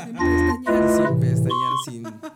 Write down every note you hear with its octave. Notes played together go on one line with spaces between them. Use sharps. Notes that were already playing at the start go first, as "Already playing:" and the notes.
E2 D4 F4 A#6
A3 E4 F4 B4 D#5
A2 C3 E3
C6 C#6